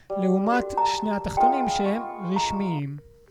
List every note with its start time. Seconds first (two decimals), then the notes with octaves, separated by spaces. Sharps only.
0.10 G3
0.52 F#4
0.77 A5 A#5
1.37 G#3 B3 F4 G5
1.86 C#6
2.36 A#5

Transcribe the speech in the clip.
לעומת שני התחתונים שהם רשמיים.